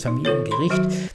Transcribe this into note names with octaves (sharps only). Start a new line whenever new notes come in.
D#4
D#3 F4 A4 C#5
B5 C6
D#3 F#3 F#4 E5